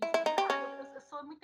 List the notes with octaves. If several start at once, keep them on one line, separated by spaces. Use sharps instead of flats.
E4
E4
D#4
G4
C#4